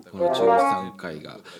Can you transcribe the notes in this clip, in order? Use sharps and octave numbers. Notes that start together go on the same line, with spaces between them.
F3
C3
A#2
A#3
C#4